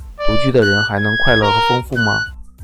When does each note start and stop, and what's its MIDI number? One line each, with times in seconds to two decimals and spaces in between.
0.19 0.47 74
0.62 0.86 90
0.98 1.37 92
1.42 1.76 70
1.96 2.24 90